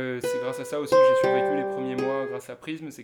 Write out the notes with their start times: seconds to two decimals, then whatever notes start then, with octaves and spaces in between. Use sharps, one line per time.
0.24 B4
0.92 C5
1.24 G3
1.98 G#4